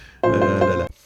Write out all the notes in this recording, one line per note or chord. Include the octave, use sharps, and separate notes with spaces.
A#2 F3 A3 C#4 C5
C5
C5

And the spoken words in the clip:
Euh,